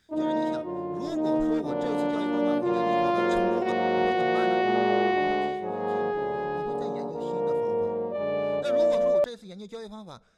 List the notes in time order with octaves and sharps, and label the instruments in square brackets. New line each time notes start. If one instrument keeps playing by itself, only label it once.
[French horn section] D#2 D3 F3 A#3 D#4
F#2 D3 F#3 F4
D#2 D#3 A#3 D#4
F2 D3 F#3 A#3 D4
A#2 F#3 A#3
F#2 D3 F#3 A#3 F4
G#2 F#3 A#3
G#2 F#3 A#3 F#4
A#2 F3 A#3
A#2 G#3
D2 D3 G#3
G#2 F#3 A#3 G#4
D2 D3 F#3
D#2 D3 F#3 A#3
D#2 D3 F3 A#3 A#4
G#2 F#3 A#3
F#2 D3 G#3 D5
F2 F3 A#3 D5